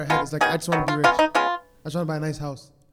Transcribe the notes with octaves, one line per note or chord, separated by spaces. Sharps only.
B2 G#3 B3 F4
D#3 F#3 B3 G#4
D#3 F#3 B3
F4
C#3 G#3 B3 F4
D#4
C#3 G#3 B3 F4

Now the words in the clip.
ahead. It's like I just want to be rich. I just want to buy a nice house.